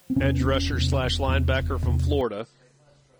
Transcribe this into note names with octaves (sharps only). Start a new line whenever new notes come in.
C4
E2 C3 C#4
C4
E1 C#4
E2 C3
E1
E2 C3
E1
E2 C3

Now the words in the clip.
edge rusher slash linebacker from Florida,